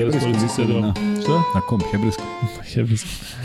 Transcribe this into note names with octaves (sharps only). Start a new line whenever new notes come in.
F3
C3
A#5
G#3
B4
A4
F4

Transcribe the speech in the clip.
ili sedeo. na- Šta? Na kom? Hebrejskom? Hebrejskom.